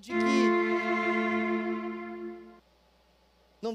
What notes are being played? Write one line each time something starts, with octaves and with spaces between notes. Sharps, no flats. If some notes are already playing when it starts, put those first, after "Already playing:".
A3 F4